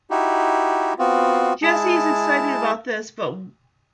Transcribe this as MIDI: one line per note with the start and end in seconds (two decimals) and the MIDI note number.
0.10 0.94 63
0.10 0.94 64
0.10 0.94 66
0.10 0.94 67
0.99 1.53 59
0.99 1.53 60
0.99 1.53 65
0.99 1.53 66
1.63 2.72 56
1.63 2.72 64
1.63 2.72 68
1.63 2.72 81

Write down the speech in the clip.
Jesse's excited about this, but